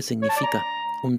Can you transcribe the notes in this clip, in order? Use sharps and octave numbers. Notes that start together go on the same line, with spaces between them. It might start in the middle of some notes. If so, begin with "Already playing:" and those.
C#5
A5
D5
A#5